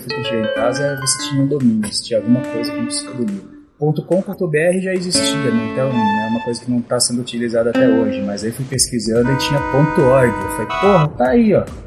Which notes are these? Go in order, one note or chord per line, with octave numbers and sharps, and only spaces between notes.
A4
C#5
C5
C#4
G6
F#6
C6
D4
D4
A3 C#4
A5
C4
D#4 B4
E5 F#5 B5 C#6 D#6 E6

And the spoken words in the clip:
fiz quando cheguei em casa é ver se tinha um domínio, se tinha alguma coisa com psicodelia. .com.br já existia, não então é uma coisa que não está sendo utilizada até hoje, mas aí fui pesquisando e tinha .org. Eu falei, porra, tá aí, ó,